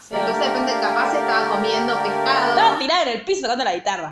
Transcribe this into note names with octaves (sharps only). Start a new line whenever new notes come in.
D3 A3 A#3 G4 A#4 D5